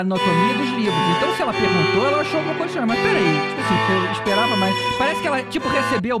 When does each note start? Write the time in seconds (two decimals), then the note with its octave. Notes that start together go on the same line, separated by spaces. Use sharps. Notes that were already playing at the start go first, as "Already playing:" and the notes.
0.16 B2 G3 B3 B4
0.84 C3 F#3 A3 A4
1.52 A2 F#3 A3 G4
2.20 D3 F#3 B3
2.88 D3 G3 B3 G4
3.22 G4
3.56 A2 E3 A3 A4
4.24 A2 F#3 B3 B4
4.92 A2 G3 B3
5.60 A2 E3 B3 C5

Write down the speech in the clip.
anatomia dos livros. Então, se ela perguntou, ela achou alguma coisa estranha. Mas peraí, tipo assim, eu esperava mais. Parece que ela, tipo, recebeu